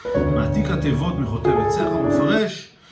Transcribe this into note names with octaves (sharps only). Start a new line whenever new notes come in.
B4
E1 D2 D3 C#5
G#4
A4
E4
D4
C#4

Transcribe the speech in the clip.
מעתיק התיבות מחוטב עציך, ומפרש,